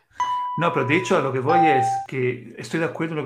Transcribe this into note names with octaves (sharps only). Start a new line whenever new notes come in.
B5
G5